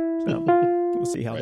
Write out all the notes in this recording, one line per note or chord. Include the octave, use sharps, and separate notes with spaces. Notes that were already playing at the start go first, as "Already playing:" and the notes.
Already playing: E4
F4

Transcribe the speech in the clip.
So we'll see how Right.